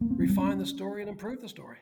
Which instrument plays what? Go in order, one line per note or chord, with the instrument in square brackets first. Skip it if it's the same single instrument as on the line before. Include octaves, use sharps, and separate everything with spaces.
[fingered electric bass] A#3
C4
F#3
G3
C#4